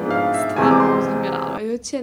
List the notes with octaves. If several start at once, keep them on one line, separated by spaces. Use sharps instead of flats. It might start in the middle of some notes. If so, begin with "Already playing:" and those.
Already playing: G#2 F3 G#3 B3 D4
F5
E5
E2 C3 G#3 C4 G#5
D6
C6